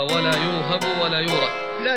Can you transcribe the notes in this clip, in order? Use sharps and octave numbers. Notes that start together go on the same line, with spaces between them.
C4 D4 B4
E3 F#3 A3 B3
F#3 A3 C5 F5
E4 F4 G#4 C5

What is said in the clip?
ولا يوهب ولا يورث. لا